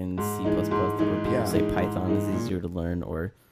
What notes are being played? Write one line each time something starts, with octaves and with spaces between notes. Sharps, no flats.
G#2
E3 G#3 D#4
G#2
E3 G#3 D#4
G#2
E3 G#3 D#4
G#2
E3 G#3 D#4
A#2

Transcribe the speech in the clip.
in C or people Yeah. say Python is easier to learn, or